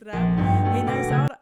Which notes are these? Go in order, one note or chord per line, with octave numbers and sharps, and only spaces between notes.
A#1
G2 G3 B3 D#4
A3 C#4 F#4
B2 D6 A#6
C#3 A3 G#6